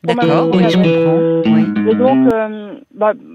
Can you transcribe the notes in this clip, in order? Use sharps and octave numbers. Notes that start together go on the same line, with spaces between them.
E3
F#3
E3
F#3
E3
A2
G#2
G#2
G#2
C3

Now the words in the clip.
D'accord, oui, je ouais. comprends. Oui. Et donc, euh, bah,